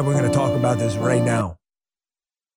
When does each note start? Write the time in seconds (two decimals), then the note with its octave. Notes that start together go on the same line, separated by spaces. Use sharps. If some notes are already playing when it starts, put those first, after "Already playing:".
Already playing: D5
0.14 D3 F3 C4 F4
1.00 D3 F3 C4 F4 D5